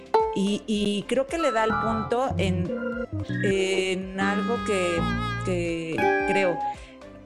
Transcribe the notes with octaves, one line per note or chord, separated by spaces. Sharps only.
A4
E6
D#1 G#3 G#5 B5 D6 F6 F#6
F1 F2 D3
F#2 E3 F3
A#3 B4 C5 F6
G2 D#4
B2 F#3 D4 G#6 A#6
F4 G4 A#4
G2 G#4
A#1
D4 G4 G5 G#5